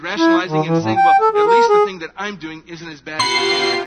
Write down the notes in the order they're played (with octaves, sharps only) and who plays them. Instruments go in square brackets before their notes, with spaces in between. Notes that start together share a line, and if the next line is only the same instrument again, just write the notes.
[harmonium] E4
D#3
E3
A2
G5
A4
G#4
A#4
G#4
[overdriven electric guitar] B2 F#5 [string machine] F4 G4 [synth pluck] B5 [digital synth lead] C7